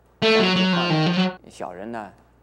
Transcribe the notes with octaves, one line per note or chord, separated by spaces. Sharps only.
A3
F#3
F#3
F3
D#3
F3
F#3